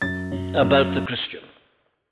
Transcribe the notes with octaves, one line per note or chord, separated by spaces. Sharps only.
F#2 A6
F#2
F#2